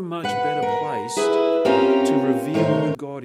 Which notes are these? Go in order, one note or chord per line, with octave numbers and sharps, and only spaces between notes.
B4 F#5
A#4
E4 G#4 B4
A#3 C4 C#4 F4 G4 A#4
D#3 A3 A#4 C5 C#5